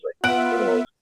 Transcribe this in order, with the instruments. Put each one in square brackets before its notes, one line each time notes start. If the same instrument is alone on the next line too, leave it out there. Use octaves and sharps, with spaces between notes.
[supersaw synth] B3 E5 [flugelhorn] F4 [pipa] F#5 [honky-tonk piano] F#6 D7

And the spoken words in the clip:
Like who knows?